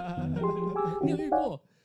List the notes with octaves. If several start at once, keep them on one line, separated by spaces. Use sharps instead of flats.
F2 D#3 B3
F3 G4 G#4 C6
G4 G#4 G#5 D6 E6
E3 C#4 F#4 G4
G4
D#4 C#5 D5 F5 F#5 G#5